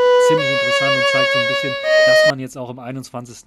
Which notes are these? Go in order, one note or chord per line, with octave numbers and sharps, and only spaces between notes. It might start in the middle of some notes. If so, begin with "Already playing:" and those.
Already playing: B4
C#5
D#5